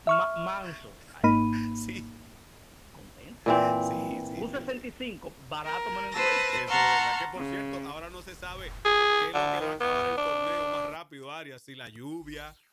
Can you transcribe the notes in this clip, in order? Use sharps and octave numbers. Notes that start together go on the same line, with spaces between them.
E5 C#6 F6
G#1 G#2 A#3 D#4 B5 D#7
A#2 E3 C4
A#4
B4 C5 A5 E6 A#6
F#5 A5 A#5 C6 C#6 F6
C#3
G#4
D3
D#3
B3
D4